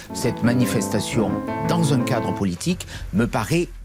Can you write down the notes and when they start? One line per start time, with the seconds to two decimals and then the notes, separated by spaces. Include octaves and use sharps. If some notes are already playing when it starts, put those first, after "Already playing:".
0.09 F#2 A3
0.26 E3
0.44 G2 C#3
0.62 C4
0.79 A3
0.95 E3
1.12 G#2 C#3
1.30 C4
1.47 A2 A3
1.65 E3
1.82 C#3
2.00 C4
2.16 A3